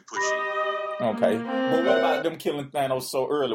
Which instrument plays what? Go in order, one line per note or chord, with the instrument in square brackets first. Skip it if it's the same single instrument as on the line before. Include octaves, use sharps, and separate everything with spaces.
[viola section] G4 D#5 [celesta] B5 A#6
[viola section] A#3
[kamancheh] C4
[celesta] A#4 C#5 E5 [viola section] F#5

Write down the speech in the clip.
pushy. Okay, but what about them killing Thanos so early?